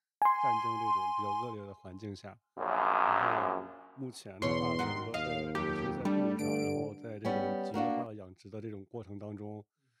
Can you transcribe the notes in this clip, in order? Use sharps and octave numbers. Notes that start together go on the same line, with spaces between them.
G#5 C6
A#1 F#2
E2 B2 C#5 C6
G#2 D#3 F#4
D#2 D#5 F5
F2 F#3 G4
G3 A3 D4
G2 D3 D7
G3 B3 C#4
A#3 D4 F#4 A#4